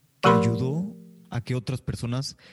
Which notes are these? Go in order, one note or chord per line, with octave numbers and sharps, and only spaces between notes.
F3 A3 G4 A#4 B5 C6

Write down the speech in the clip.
que ayudó a que otras personas